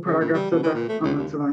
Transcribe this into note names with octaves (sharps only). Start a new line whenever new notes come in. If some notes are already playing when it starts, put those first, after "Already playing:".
C#3
A#2
G3
B2
E3
A#2
A3
C#2
D#2